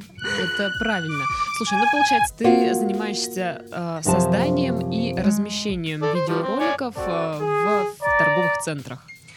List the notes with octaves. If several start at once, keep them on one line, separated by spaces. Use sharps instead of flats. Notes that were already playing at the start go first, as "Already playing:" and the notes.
F#6
D6
G#5
A#3 F4 F#4
F#2 C3 F3 G4 C5 A5
G#3
A4 D5
C5
F3 G3
C4
C#5 D5 G#5
C4 F#4 A4 D5
G#4
D5 A#5